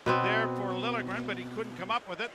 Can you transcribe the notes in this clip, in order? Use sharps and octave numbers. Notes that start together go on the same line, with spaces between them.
B2 B3 C4